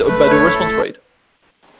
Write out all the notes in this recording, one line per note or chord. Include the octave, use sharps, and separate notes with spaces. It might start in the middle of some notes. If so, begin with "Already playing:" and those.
A3 B4
A3
C#5
E4
A3 A4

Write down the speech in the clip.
a better response rate.